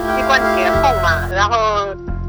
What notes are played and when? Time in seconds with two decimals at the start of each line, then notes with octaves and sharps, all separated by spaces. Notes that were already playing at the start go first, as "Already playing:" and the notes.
Already playing: A3 E4 G4
0.08 G5
0.19 F5
0.44 F5
0.61 F5
0.69 E5